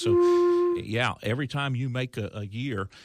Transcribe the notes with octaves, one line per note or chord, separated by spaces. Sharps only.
F4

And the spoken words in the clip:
So yeah, every time you make a, a year